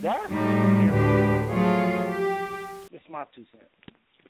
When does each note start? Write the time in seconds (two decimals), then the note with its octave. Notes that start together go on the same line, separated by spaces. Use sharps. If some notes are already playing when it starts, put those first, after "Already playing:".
0.28 A2 F#3 G3 D#4
0.89 D2 A2 D3 G#3 G4 B4
1.49 F3 F#3 A3 F4 G#4 C#5
2.07 G4